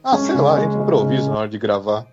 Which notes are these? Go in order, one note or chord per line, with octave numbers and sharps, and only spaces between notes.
G#3 C#4
C#3
G#3
G#3
C#3